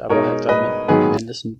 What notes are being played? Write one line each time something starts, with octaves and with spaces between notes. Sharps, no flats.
B2 G#3 D#4 A#4 C#5
B4 D#5
G#2 D#3 F#3 B3 G#4 B4